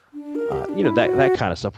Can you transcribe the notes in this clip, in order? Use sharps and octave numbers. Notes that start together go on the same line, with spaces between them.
D4
A#4
G4
D4
E4
F#4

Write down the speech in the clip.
Uh, you know that that kind of stuff.